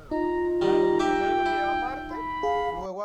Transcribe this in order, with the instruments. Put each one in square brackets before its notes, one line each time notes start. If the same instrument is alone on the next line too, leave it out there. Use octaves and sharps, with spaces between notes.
[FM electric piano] D#4 [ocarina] F4 [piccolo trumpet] A#5
[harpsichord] D#3 G3 [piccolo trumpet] A#5
[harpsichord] G4 E5 D6 [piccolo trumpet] G5
[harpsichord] E4
[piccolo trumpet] B5
[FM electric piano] G#4 [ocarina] F5